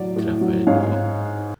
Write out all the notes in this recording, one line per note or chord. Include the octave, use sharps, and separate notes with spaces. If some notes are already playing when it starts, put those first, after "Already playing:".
Already playing: A2 F#3 D5
A2
F#3
G#2 C#5 F5